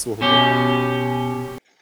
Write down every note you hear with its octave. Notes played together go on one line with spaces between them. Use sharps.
B2 C#4 G4